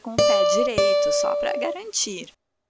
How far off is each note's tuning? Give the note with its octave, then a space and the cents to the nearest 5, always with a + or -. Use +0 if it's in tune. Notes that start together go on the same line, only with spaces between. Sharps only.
D5 +10
D5 -10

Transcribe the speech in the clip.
com o pé direito, só para garantir.